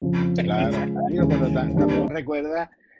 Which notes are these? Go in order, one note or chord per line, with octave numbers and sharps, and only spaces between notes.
F2 C#3 F3
C#3 F3 G#3
D#2 C#3 E3 G#3 C#4
D#3 G3 A#3 D4